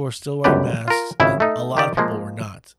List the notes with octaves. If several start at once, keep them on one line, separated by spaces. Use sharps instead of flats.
G1 C#2 F#2 G4 B4 D5
F4 A#4
G#1 C#2 C#3 E4
A3 D#4
D#3 G4 D5
F3 G#3 A#3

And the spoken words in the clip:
were still wearing masks, and a lot of people were not